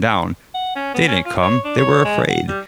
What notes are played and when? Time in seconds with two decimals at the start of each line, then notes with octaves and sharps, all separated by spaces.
0.54 F#5
0.76 C#4
0.94 B3
1.08 C#4
1.25 F4
1.42 C#5
1.64 D4
1.78 C#5
2.04 G#3
2.30 F#5
2.48 G3